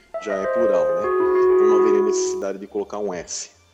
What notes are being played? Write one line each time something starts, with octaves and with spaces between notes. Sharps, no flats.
E5
D#5
C5
C5
G#4
G#4
F#4
E4
F#4
G#4
F#4
E4
F#4